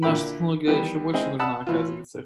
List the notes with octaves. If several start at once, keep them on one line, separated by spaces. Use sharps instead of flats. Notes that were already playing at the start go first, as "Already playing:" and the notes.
A#2 D3 E4 A#4 G5 B5
D#3 E3 G3 B3 G4 B4
G#3 C4 D#4 E4 G#4
F#5 A5 B5 D#6 E6
A2 E3 F4